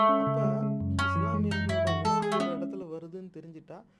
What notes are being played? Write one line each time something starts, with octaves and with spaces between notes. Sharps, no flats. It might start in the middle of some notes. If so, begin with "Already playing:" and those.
Already playing: G#3 A3
C#4
C#3
G#3
G#3
F#2
F#2 C#4
E3
G#3
F#2 D#4
F#2 E4
E3 F#4
G#3 A4
G#3 G#4
A3
B3 C#4
C#4